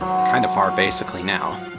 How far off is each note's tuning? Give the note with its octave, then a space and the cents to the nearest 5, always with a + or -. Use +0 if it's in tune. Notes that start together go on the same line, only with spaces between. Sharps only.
F#3 +0 C5 -35